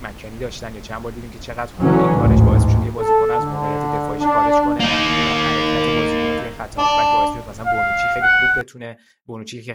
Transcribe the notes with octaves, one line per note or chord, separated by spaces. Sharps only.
D3 E3 F#3 C#4
A1 D2 G#2
A4
D3
D4
A#3 D#4
D4
F5
F#5